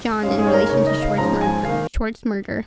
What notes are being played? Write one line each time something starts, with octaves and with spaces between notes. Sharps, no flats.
G#2 G#3 C#4 F5
G#4
C#5
A#4
C#3 A#3 D#4 C#5
D#5
F5
G#2 F3 G#3 C#4 A#5
G#5
D#3 A#3 D#4 F5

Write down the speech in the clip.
John in relation to Short's murder. Short's murder.